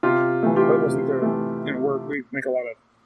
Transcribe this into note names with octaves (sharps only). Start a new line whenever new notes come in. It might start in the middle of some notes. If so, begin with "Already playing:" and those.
C3 F4 G4
E3 A3
F4 G4
C3
E3 A3